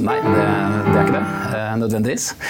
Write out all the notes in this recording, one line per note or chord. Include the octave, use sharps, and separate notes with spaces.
A4
G2 D3 G3 E4
G2 E3 G3